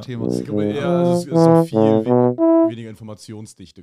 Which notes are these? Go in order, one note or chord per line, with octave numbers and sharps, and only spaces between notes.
B1
G#2
F3
E3
A2
B2
E4